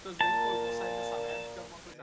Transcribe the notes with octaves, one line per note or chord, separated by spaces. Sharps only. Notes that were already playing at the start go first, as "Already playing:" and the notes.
A#2 A#4 A5